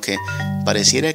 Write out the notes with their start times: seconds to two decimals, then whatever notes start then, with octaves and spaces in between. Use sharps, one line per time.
0.16 G2
0.28 D3
0.40 G3